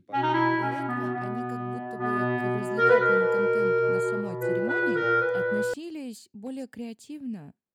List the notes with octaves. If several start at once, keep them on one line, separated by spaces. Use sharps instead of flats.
B2 C#4
D#4
B2 E4
B2
C#4
B2
B3
B2
B2 B3
B2
B2
B2
B2 B3
B2
B2
B2
B2 A#4
B4
B2 A#4
B2
B2
B2
B2
B2
B2
A#2 B4
A#2
B4
A#2
A#4
A#2
A#2 B4
A#2